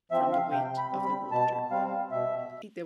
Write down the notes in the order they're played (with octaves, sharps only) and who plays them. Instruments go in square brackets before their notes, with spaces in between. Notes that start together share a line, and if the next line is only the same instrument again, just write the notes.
[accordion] F3 C4 E5
F5
C3 G5
B5
G3 C4
B5
B2 A5
G3 C4 F5
B2 E5